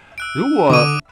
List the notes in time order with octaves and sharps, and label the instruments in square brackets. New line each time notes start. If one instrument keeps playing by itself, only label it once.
[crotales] E6 F#6 D7
[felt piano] D3 [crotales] D6 D#6 D#7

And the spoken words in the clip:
如果